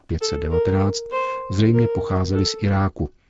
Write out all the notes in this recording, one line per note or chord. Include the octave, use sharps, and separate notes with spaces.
A4
A#4
C5
A#4
A4